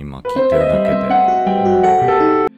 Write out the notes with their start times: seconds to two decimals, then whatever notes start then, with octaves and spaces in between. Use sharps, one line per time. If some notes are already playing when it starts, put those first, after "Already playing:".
0.25 B4
0.36 C4 C5
0.52 B4 E5
0.61 D#5
0.73 G3
0.85 E5
0.92 C4
1.09 C4 F#5
1.28 F#4
1.47 G3 G5
1.65 F#4
1.83 A4 F#5
1.98 B2 G4
2.08 A4
2.20 D#4